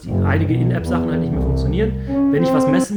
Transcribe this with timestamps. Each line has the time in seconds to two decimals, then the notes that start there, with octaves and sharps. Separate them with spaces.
0.10 F#1
0.49 B1
0.84 E2
1.31 C2
2.11 C#4
2.40 C4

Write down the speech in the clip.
die, einige In-App-Sachen halt nicht mehr funktionieren. Wenn ich was messen